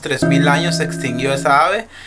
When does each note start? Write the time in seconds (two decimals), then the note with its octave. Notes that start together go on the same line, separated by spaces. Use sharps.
0.22 E3 C#4 F4 D#5 E5 G6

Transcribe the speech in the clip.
tres mil años se extinguió esa ave.